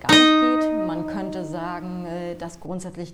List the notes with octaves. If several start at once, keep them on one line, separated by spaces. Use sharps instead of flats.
D#4 D#5